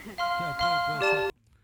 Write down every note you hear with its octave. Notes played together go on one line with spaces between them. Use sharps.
F5 C6 F6
F5 C6 F6
G4 D5 A5